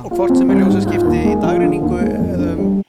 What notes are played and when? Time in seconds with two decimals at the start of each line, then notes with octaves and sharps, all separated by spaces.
0.11 F4
0.29 C4
0.49 G3
0.68 G#2
0.87 F4
1.05 D#2
1.25 G#3
1.44 F3
1.63 D3
1.82 D#2
2.01 G#3
2.19 F2
2.39 D4
2.58 G3